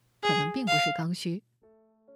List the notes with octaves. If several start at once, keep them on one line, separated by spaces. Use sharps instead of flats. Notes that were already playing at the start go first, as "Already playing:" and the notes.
G#4
F5